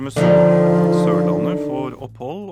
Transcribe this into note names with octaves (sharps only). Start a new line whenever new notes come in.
D3 D#3 F3